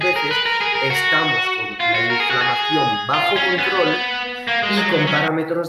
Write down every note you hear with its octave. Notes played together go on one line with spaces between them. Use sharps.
G#4
A#4
B4
A#4
G#4
A#4
F#4
F4
F#4
A#4
G#4
F#4
G#4
F4
C#4
B3
A#3
G#3
F#3
F#3
C#4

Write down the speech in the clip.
veces estamos con la inflamación bajo control y con parámetros